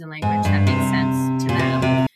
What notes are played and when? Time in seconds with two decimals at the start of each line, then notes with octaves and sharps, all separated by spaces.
0.22 G#2
0.45 G2
0.67 C3
1.49 A#2
1.59 C3
1.82 C3